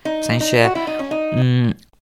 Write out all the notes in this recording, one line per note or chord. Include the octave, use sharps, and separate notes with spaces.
D#4
D#4
F#4
E4
D#4
C#4
D#4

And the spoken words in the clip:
W sensie mm,